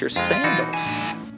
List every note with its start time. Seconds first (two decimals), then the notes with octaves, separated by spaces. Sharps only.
0.16 F2 G#3 F4
0.44 E3 D#4 F#4
0.74 D3 G#5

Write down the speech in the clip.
your sandals.